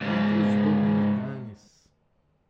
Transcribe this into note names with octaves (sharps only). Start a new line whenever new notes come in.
C#2 G#2